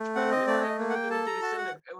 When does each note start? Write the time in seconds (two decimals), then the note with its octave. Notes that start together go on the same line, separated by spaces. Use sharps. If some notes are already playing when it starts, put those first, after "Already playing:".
Already playing: A3
0.15 C4 F#5
0.31 D#5
0.47 A3 D5
0.62 D#5
0.79 A#3
0.90 F#5
0.94 G5
1.10 A4 A5
1.26 A#5
1.42 F#4 A5
1.58 F#5